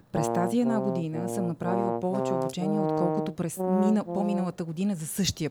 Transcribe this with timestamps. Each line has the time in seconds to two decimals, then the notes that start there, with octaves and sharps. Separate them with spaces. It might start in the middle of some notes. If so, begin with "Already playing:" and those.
0.15 A#2
0.64 C3
1.13 A#2
1.62 A#2
2.12 C3
2.60 D#3
3.58 F#3
4.07 F3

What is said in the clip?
През тази една година съм направила повече обучение, отколкото през мина, по-миналата година за същия